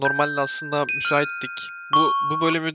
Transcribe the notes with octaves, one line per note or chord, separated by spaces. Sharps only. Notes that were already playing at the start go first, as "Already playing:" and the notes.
G6
D#7
F6
C#6